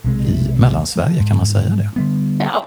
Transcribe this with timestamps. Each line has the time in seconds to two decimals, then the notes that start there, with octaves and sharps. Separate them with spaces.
0.04 B1 C3 G#3
1.20 G#2
1.96 D3 G3 B3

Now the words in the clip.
i Mellansverige, kan man säga det? Ja.